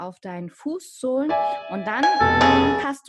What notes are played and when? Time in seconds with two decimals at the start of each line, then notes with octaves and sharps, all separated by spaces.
1.29 D5 E5 G#5
2.03 G#5
2.20 F1 B2 A4
2.41 C#3 G#4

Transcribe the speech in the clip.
auf deinen Fußsohlen. Und dann mh, hm, hast